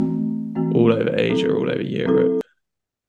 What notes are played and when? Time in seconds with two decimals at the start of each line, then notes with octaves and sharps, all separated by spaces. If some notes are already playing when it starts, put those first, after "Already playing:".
Already playing: E3 A3 C4 F#4
0.55 E3 A3 C4 F#4
1.30 F#3 C4 E4 A4
2.05 F#3 C4 E4 A4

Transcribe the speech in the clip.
all over Asia, all over Europe.